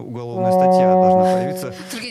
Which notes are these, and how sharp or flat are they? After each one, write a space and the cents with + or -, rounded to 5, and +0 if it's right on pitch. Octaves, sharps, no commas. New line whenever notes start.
F#3 -5